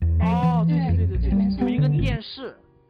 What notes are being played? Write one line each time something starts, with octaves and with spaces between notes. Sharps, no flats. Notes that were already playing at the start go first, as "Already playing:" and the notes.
E2
F3
E3
F2
A#1
G3
B3
D3
G#1